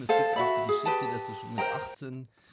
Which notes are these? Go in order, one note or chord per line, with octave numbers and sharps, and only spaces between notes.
A4 C5 F5
F#4 E5 B5
G#4
G4 B4 A5
A#4 C5 G5 A#5